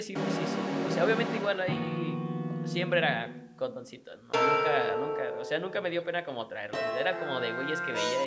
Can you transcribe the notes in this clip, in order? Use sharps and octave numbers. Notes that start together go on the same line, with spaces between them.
D#3 E3 G3 A#3 C#4 F#4
D#3 F3 A#3 B3 F#4
B2 A3 C4 A4 A#4
A3 C4 E5
F3
D#4 B4